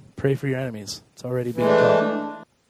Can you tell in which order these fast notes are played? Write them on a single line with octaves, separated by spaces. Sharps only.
E3 G#3 A3 D4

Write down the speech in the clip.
Pray for your enemies. It's already being taught.